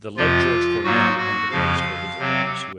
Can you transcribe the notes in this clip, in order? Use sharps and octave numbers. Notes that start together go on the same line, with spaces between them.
F2 C3 F3 F4
G#2 F#3 A#3 F#4
F#4
F2 C#3 F3 F5
C3 F#3 C4